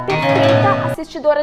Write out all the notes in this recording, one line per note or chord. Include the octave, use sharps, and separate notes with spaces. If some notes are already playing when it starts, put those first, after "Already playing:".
Already playing: B2
D#3
C#3
A2
B2
A2
B2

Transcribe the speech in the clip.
perfeita assistidora